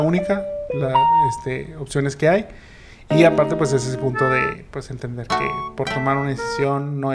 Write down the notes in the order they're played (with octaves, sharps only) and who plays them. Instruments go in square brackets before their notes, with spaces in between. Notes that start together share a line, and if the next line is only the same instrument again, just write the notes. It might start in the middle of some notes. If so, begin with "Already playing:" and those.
[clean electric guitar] D5
B4
A#5
[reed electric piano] A3 G4 [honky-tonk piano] D#4
[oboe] A4
[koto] A3 F#4 [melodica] C#6
[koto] A3 G5 [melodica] E5
[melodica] A#4